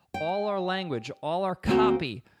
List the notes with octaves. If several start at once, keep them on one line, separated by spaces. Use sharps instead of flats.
G5
D2 A#3 C4 F#4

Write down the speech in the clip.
All our language, all our copy,